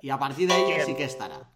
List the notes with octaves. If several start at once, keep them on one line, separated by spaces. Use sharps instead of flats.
G4 C5 E5 G5 B5 C#6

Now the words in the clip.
Y a partir de ahí ya ¿Quién? sí que estará.